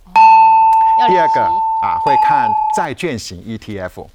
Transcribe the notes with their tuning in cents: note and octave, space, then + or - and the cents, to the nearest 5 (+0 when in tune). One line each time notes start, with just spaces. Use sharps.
A5 +20
A5 -45